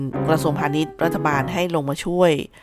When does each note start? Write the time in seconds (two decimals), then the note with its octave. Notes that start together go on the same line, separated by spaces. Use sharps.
0.13 C#2 C#3 G3 C4
0.59 G4
1.02 D3 E3 B3 G#4
1.32 B1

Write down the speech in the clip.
กระทรวงพาณิชย์รัฐบาลให้ลงมาช่วย